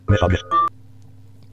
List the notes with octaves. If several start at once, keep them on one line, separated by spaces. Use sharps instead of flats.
A4 C5
E4 D6